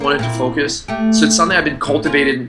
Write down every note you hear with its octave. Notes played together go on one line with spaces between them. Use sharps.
A#3 C4
A#2 C4 E4
A3 G4
E2 C4
D2 A2
A#3 C#4 F4